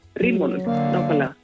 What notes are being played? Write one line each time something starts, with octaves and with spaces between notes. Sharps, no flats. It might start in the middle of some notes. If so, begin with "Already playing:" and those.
F#3
D3 A#3 F5